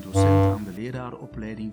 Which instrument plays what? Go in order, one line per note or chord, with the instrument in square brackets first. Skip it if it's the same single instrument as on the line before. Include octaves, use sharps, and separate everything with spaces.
[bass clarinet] G2